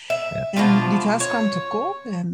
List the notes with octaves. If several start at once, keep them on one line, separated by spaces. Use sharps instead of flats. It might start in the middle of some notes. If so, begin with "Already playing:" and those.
E5
B2 F3 D4 F4
C#5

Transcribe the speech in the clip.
Ja. En dit huis kwam te koop en...